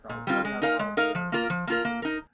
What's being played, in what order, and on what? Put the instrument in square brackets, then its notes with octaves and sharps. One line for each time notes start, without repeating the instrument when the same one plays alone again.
[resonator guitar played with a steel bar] A#2
G3 C4 F4
G#3
D#4 A#4 F5
G#3
D#4 A#4 F5
F3
A#3 F4 A#4
F3
A#3 F4 A#4
A#3
D#4 A#4